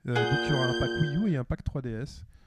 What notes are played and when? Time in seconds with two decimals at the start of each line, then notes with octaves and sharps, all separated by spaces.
0.15 A#2 G#4 F#5 G6